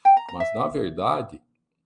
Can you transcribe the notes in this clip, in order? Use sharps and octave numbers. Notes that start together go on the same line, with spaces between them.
G5
A#5
A#5
E5